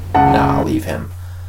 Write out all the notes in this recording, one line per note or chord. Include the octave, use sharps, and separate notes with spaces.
C#2 F#5 A5